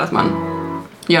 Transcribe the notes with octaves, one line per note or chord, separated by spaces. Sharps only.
F#2 E3 B5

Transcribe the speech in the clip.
att man gör